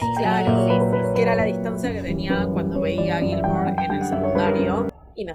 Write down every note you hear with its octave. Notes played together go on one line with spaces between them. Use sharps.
A#2 A#5
G5
F#3
F#5
A#2 E5
C#5
F#3 B4
B4
A#2 B4
C#5
F#3 B4
C#5
A#2
F#3
F#2
E3 G3
F#2 B4
E3 G3
F#2 C#5
E3 G3 D5
F#2 D5
E5
E3 G3 G5
F#5
F#2 G5
G5
D3 G3 G5
F#5
F#2 E5
C#5
D3 G3 B4
A#4
F#2